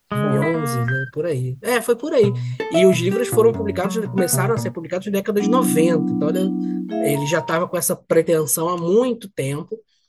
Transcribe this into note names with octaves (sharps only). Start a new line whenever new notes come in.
G#3
E4
A#3
G6
B2
A4
E5
B2
G4
A#2
F#2
F#3
B1
B3
C3
A#2
F#3 B3 D4 E4
A3 E4 G#4 E5 F5
A#5